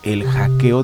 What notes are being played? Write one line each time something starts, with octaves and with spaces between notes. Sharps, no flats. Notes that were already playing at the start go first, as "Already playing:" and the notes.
C3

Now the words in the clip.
el hackeo